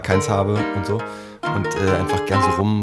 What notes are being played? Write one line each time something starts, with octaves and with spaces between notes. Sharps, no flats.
D3 A#4
G3 A#3 D#4
G#2
D#3 A#3 F4
A#4
G#4
D3 G4
G#4
F3 C4 G4
G#4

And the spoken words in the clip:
keins habe und so und äh, einfach gern so rum,